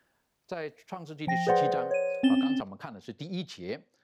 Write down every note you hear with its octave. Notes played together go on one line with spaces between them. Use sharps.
F3 G5 A#6
G#4 B4 C5 D5 F#5 C6
C#5 D#7
C4 C#4 A6 E7 G7